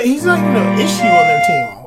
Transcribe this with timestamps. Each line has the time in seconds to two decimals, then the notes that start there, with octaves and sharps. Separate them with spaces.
0.21 A#2 G3
1.03 F5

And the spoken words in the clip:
He's not even an issue on their team.